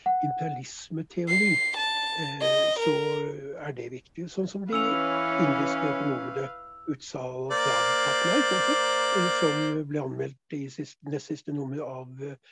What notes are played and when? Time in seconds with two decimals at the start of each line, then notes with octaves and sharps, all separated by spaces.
0.06 F#5
1.29 C7
1.76 A5
2.41 D#5
2.79 A#4
4.73 E3 C#4 B4 F5 E6 F7
7.51 A#3 C5 D5